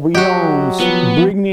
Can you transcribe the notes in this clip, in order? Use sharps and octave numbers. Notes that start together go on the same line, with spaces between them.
F#3 F#4 G4 D#5 F#5
F3 B3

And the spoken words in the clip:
Beyoncé, Britney